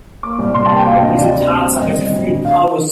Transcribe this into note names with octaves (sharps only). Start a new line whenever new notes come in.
A#3 D6
C2
C3 C6
A5
A#3
G5
D2 F5
C3 D#5
D2 D5
D2
C4
G3
C2 D#5
C4
D2
D3
F5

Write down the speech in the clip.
Und diese Tatsache, sie führt Paulus